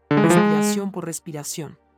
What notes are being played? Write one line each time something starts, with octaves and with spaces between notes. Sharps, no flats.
D3
G#3
E3
F3
G#3